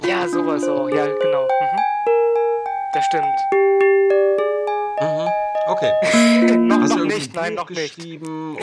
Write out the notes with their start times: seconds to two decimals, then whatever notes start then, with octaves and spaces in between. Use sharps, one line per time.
0.04 F4
0.33 D4
0.63 C5
0.92 G#4
1.21 C5
1.50 G5
1.78 G#5
2.07 A#4
2.36 G#5
2.66 G5
2.94 G5
3.23 G5
3.52 G4
3.81 G4
4.10 D5
4.38 G#4
4.67 G#5
4.98 D#5
5.26 G#5
5.55 D#5
5.84 D#5
6.14 A#3
6.42 F4
6.71 D4